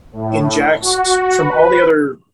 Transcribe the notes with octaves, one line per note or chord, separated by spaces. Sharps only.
A2
F#4
B4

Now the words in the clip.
in Jax from all the other